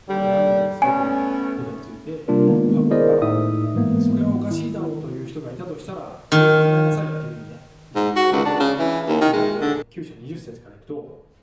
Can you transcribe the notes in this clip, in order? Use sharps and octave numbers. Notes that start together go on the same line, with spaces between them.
D#2 D3 G3
A3 B3 C#4 G#5
C3 G3 A#3 D4 F4 A#4
D#3 G#3 A#3 B3
E4 G#4 A#4 C5 D5 D#5
A2 D#4 E5 D#6
G#2 E3 G#3 A#3 B3
D#3 E4
D#3
G#2
F#4
C#2
D4
C#3
E3
D#2
D#3
G#3
D3